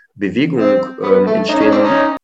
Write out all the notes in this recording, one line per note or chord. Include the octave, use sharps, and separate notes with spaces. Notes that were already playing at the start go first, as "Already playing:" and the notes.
C4
B3
A3
C#4 D#4
C#4 D#4
C4 D4
C#4 D#4